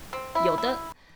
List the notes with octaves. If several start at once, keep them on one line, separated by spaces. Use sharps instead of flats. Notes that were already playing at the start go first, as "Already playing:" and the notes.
C4
E4
E4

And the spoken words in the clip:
有的。